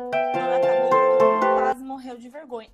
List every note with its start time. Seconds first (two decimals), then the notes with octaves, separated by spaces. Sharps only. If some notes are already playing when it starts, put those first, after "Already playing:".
Already playing: B3
0.12 E5 G5
0.34 F3 F5 A5
0.63 F5 A5
0.77 B3
0.91 A4 C5
1.20 A3 A4 C5
1.42 G4 B4